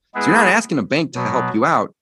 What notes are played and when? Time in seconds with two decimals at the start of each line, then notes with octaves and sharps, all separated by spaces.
0.14 G#3 B3 E4 G#4 B4
1.14 B2 F#3 B3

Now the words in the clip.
So you're not asking a bank to help you out.